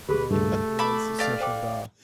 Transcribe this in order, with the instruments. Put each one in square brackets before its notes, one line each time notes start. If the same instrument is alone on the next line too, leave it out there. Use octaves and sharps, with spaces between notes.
[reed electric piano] D2 B5 [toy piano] G4 G#4 [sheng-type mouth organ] B4
[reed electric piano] C#2 G2 [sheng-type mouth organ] A3
[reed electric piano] A4 [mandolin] E5 B5 D6
[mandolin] G4 D5 F5 [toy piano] B4
[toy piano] C5 G5 D6